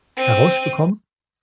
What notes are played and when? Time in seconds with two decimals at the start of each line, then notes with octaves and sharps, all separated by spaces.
0.17 C4 D#7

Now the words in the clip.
herausgekommen.